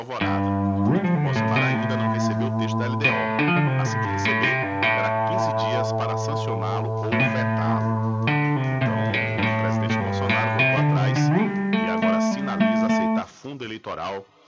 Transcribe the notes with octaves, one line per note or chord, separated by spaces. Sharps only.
G2
G3
F3
D3
C3
A2
C3
A2
C3
A2
D3
F3
D3
C3
A2
G2
A2
C3
G2
A2
A2
C3
A2
D3
C3
C3
A2
G2
A2
G2
A2
A2
G2
A2
C3
D3
C3
D3
A3
G3
A3
A3
G3
A3
A3